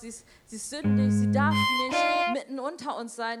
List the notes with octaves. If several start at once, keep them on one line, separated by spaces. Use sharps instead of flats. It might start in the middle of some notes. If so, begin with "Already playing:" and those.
G#2 G#3
C6
D4 D#4 F4